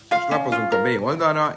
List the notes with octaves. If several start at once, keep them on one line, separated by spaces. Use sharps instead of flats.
F4 F5
C#4
F4
A#4